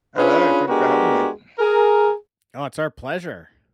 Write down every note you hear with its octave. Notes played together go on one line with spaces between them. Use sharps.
C#4 D4 F4 G#4 B4
G#3 B3 D4 F#4 G4 A#4
G#4 A#4